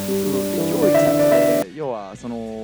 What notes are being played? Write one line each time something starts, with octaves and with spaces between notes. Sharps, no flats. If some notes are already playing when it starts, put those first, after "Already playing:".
Already playing: G2 D4
G3
D4
E3
D3 D5
E5
D3 E5
D5
B3 E5